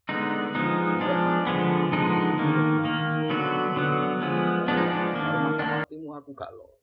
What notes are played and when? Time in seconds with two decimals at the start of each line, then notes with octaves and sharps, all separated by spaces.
0.09 D3 G#3 B3 D#4
0.55 F3 G#3 B3 D#4
1.01 F3 G#3 B3 D4
1.47 D3 F3 G#3 B3
1.92 D3 F3 G#3 B3 D#4
2.39 D#3 A#3
2.84 D#3 A#3
3.30 D3 F#3 B3 F#4
3.76 D3 F#3 B3
4.22 F3 G#3 B3
4.68 F3 G#3 B3 D4
4.77 D#4
4.88 D4
5.13 D#3 A#3
5.59 D#3 A#3 D4